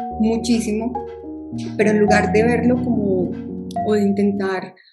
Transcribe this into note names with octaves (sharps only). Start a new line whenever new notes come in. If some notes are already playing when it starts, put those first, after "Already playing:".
Already playing: A#3 F#5
D#2
F#4
F#4
A#4 G#5
D#4
A#2
F3
F2 F#5
D#3
B2
C#4
A#3
F#3
G#2 F5
G#3
C#4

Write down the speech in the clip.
muchísimo pero en lugar de verlo como, o de intentar